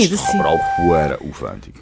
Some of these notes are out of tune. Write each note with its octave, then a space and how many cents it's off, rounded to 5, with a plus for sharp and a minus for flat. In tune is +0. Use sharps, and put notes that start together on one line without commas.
G5 +0